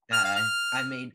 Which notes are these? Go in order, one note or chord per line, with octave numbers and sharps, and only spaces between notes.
F6
F5
F6